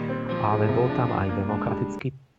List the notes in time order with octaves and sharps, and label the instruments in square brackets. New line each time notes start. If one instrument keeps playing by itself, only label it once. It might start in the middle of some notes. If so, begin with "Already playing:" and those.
Already playing: [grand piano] A#2 G3 [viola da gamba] D#3
[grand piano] C4
[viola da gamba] F3 [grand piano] C4
[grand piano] G#3
C3
D4
D4
A#3
[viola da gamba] G#3 [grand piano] D4
[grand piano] G3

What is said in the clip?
Ale bol tam aj demokratický